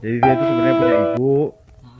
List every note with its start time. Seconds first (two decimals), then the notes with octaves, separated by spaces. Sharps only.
0.23 G5
0.29 E4 E5
0.82 B4
0.92 D5